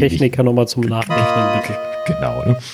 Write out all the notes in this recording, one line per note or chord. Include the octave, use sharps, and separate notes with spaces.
A#3 F4 D#5 B5 D#6
D#5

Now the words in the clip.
Techniker nochmal zum Nachrechnen, bitte. Genau, ne?